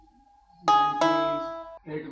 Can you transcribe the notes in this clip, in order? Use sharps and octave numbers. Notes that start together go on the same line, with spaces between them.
G#4
E4